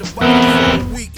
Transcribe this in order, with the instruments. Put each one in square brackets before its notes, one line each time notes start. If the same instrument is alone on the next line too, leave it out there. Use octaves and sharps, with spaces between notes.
[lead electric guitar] E2 C4 [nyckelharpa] B3 [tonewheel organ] A#4 E5 F#5